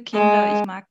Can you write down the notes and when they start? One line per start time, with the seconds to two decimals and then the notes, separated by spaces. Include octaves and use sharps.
0.13 G#3